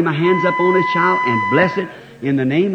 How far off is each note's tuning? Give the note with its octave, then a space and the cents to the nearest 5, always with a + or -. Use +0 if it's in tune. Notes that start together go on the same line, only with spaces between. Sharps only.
B5 +25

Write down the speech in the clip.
my hands up on this child and bless it in the name